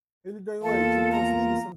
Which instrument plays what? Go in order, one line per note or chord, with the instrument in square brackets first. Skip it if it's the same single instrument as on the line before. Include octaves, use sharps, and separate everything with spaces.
[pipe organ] E2 A#3 F4 [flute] A4
[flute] A#5